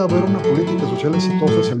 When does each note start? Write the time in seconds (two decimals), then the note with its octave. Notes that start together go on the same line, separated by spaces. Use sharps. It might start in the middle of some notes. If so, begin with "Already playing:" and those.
Already playing: F#3
0.09 A2 G4
0.27 A2
0.39 G4
0.44 F#3 A4
0.55 A4
0.61 F#3
0.67 E4
0.78 A2 G4
0.96 A2
1.13 F#3
1.30 F#3
1.47 A2 A4